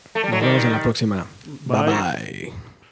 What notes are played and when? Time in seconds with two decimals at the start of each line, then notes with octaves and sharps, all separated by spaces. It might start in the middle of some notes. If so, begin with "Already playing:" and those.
0.15 A3
0.24 G3
0.32 F#3
0.41 D#3 G3
1.89 C3 D#3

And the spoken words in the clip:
Nos vemos en la próxima. Bye. bye.